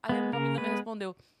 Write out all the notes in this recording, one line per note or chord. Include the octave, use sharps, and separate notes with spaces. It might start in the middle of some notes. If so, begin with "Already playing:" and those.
G#3 B3
C#3 A#4
G#3 B3 B4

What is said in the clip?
Aí uma menina me respondeu.